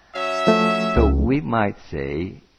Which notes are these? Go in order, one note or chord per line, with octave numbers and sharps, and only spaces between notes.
F#3 C#4 E5
F3 A3
C#2